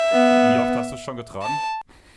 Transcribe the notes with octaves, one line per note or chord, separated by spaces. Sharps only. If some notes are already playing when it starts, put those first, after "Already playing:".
Already playing: E5
B3
A5